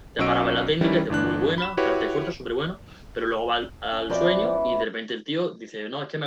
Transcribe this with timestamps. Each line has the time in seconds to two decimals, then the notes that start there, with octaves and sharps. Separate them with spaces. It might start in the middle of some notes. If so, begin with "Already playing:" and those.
0.19 B1 C#4 F#4 D#5 E6 D7
0.81 D#3 E3 G3 C#4 E4
1.10 G1 E3 D4 F#6
1.58 B5 E7
1.77 E4 F#4 G4 B4 C#5
3.92 C#4
4.10 F3 C4 E4 F#4 B4 D5
4.42 E3 G#3 B3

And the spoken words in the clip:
te para a ver la técnica y dices, muy buena, carácter fuerte, súper bueno, pero luego va al, sueño y de repente el tío dice, no, es que me